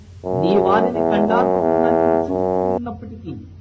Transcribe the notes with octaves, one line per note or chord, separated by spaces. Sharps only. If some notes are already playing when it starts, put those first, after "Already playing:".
F#2
E2
F#2
E2
F#2